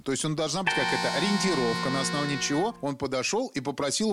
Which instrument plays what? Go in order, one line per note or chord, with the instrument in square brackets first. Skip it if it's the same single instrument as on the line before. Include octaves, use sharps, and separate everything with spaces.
[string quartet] F3 A#3 F4 [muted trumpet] F#4 [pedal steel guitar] A#4 G5 A5